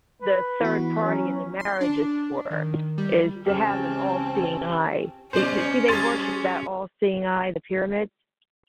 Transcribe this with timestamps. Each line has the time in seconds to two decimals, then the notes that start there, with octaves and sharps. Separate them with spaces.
0.22 B4
0.61 E3 B3 F#4
1.03 F#3 C#4
1.60 C6
1.81 D4
2.51 D#3
2.98 G3
3.46 C#2 E3 C4 C#4 G4 A5 F6 E7
5.33 A#2 G3 C#4 C5 D5
5.88 F#3 G4 G#4 C6 A6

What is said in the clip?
the third party in the marriage is for, is to have an all-seeing eye. They, they, see, they worship that all-seeing eye, the pyramids.